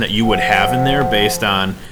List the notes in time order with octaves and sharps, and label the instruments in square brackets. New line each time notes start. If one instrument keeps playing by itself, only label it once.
[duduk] F3 [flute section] A4 E5 F#5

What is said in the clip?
that you would have in there based on